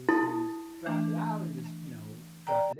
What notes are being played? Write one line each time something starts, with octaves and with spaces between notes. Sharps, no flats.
E4 A5 D#6
E3 A3 D4
D5 G5 A#5